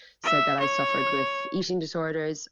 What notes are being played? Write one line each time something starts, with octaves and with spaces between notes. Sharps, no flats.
E5
C#5